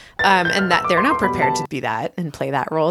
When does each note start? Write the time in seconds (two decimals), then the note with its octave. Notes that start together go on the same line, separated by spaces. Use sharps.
0.19 A6
0.45 G6
0.59 F6
0.71 E6
0.84 D6
0.97 C6
1.11 C6
1.23 B2 G3 B5
1.42 A5